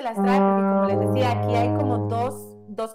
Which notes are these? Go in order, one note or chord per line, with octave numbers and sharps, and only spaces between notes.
G3
G#2